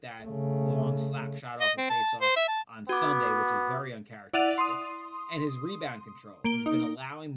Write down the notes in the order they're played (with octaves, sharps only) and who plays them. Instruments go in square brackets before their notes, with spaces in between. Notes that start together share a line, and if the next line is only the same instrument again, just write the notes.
[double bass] C#3 A3
[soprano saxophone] D#5
C4
A5
C5
E5
A5
[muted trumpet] B3 [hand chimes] F#4 D6
[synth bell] E4 D5 F#5 A6 D#7 F7
C6 D#6
A#3 D7 G7
D#4